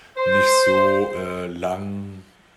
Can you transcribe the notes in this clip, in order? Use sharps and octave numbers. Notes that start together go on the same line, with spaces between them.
C5